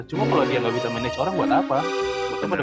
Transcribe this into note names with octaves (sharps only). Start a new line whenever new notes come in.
C#3 B3 D4 F#4 A#4 C#5
D#5 A#5
C#4 D#4
G4 B4 D6 D#6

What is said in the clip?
Cuma kalau dia nggak bisa manage orang buat apa? Buat Bener.